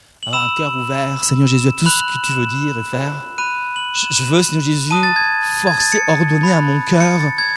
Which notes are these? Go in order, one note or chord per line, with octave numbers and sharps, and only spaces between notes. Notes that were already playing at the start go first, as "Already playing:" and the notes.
F#7
B5 E6 E7
E7
B5 F#6 F#7
E7
B5 F#6 D#7
F#7
E7
A5 D#6 F#6 D#7
A6
G#6
G#6
A6
C#7
B5 F#6
C#7
A6
G#6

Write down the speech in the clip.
avoir un cœur ouvert, Seigneur Jésus, à tout ce que tu veux dire et faire. Je veux, Seigneur Jésus, forcer, ordonner à mon cœur